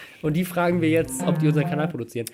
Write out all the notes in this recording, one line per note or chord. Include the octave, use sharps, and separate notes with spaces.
F3
A#2
C3
F3
D#3
F3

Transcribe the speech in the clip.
Und die fragen wir jetzt, ob die unseren Kanal produzieren.